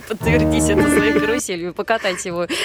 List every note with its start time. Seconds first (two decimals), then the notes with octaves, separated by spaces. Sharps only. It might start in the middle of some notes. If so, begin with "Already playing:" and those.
0.21 D#2
0.78 D4